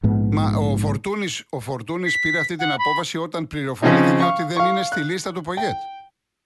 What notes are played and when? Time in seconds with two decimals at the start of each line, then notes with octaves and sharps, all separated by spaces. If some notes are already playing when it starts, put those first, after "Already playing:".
0.03 A#1 G#2 B3
2.06 B6
2.59 F#5
2.79 B5
3.82 C#3 F3 C4 C#4 D#4
4.20 F5 C#6
4.57 F5 C#6
4.92 F#6
5.57 G5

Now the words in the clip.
Μα ο Φορτούνης, ο Φορτούνης πήρε αυτή την απόφαση όταν πληροφορήθηκε ότι δεν είναι στη λίστα του Πογέτ.